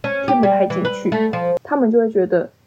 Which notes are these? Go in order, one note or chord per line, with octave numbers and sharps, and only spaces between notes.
C#4
G4
G3
E3
B4
A3
F3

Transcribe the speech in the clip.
听不太进去，他们就会觉得。